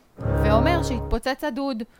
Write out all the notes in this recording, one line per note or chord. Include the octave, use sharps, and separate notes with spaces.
C#2 G#2 D#3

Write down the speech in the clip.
ואומר שהתפוצץ הדוד,